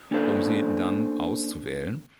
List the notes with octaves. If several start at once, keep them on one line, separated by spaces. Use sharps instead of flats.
A#3 C#4 D4 A4 C5 F5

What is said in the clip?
um sie dann auszuwählen